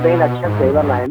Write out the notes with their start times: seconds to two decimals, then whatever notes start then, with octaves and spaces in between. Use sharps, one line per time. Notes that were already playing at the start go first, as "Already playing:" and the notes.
Already playing: B2
0.45 G#2
0.63 F#2
0.74 F#2
0.81 G2